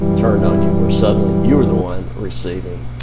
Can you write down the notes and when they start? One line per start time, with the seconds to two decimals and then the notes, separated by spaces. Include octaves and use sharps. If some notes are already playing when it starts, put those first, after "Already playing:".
Already playing: F#2 E3 G3
0.37 E4